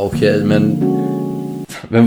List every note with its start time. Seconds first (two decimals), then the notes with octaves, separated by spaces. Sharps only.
0.12 D3 F3 A#3
0.46 D3 F3 A#3
0.81 G#3 C#4 F#4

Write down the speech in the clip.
okej men Vem